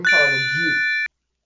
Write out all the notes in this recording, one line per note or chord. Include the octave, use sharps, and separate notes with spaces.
F#6 A6 D7